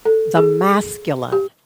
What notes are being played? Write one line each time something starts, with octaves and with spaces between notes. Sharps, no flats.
A4
G#4
G4